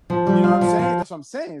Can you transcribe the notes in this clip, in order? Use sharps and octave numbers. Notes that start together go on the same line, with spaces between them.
F3
G3
F4
F3
F3